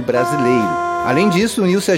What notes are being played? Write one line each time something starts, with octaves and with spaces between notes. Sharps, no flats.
F4